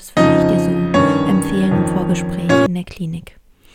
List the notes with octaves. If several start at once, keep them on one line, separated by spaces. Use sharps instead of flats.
F2 C#3 F3 D#4 D#5
G2 D#3 C#4 C#5
F2 D#3
A#2 C#4 C#5